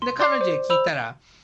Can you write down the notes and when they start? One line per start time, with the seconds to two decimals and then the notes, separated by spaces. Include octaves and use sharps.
0.02 C6
0.20 D5 C6 D6 C7
0.41 C5
0.70 C5 B5 E6 F7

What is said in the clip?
で、彼女へ聞いたら、